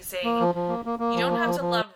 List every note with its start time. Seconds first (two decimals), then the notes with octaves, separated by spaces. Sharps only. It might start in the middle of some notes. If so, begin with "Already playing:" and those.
0.24 A#3
0.40 F3
0.55 F3
0.69 A#3
0.85 A#3
0.99 A#3
1.15 F3
1.30 A#3
1.46 F3
1.60 F3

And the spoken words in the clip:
saying, you don't have to love